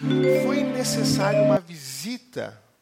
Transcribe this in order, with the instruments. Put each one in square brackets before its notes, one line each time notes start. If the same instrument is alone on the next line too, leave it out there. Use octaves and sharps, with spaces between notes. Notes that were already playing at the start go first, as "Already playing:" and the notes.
Already playing: [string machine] D3 A3 C4
[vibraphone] F#4
C5
D5
D5
D#5